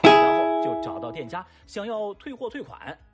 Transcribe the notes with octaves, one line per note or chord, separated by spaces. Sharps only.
E4 G#4